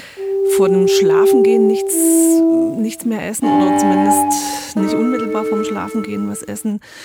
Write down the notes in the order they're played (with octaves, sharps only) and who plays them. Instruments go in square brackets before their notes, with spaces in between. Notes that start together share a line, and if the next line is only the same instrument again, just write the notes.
[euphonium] G4
E4
[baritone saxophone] G2 [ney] G#5
[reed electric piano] D#4 [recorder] A4